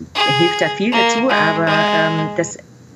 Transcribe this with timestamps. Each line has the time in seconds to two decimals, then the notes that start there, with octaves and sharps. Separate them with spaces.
0.15 G#4
0.92 A#3
1.30 G#3
1.67 G#3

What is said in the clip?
hilft da viel dazu, aber ähm, das